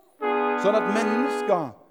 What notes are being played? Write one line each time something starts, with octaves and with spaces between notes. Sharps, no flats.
B3 D4 F4 G#4
G#4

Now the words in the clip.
sånn at mennesker